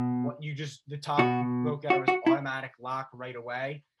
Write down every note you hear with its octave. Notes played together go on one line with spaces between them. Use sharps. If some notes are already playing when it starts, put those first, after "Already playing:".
Already playing: B2
B2 F#4
F#4
F#4
E4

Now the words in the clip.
what you just the top vote getter was automatic lock right away